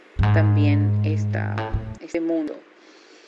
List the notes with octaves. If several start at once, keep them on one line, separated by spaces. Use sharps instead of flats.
G2
G#2
A2
A2